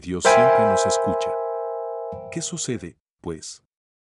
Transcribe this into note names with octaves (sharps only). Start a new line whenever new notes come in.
A#4 C5 E5 G5 G#5 B5